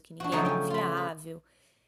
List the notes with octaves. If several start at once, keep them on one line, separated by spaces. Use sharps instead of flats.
D4 F#4
C#3 F3 F#3 A3 D#4
C#4 G5
F4 B5
B4